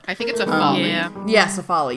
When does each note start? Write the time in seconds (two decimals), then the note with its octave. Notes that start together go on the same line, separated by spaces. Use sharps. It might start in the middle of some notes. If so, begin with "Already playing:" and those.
0.20 A#3
0.33 A3
0.46 G3 G#3 B3 D#4 G4 B4
1.15 G3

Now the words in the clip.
I think it's a Um, folly. Yeah. Yes, a folly.